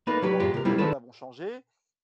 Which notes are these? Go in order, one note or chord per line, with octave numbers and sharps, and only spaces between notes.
A3 A#3 D#4 A4 B4
C2 F#3 G4 B4
F#2 A#2 G#3 F4 G4
C3 A#4
G3 A#3 C4 E4 F4
D#3 G#3 A3 D4 A4 B4